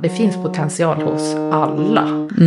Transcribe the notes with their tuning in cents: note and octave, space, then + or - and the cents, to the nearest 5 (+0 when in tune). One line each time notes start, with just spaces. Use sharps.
F#3 -25
D#3 -20
D#3 -40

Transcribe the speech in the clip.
Det finns potential hos alla.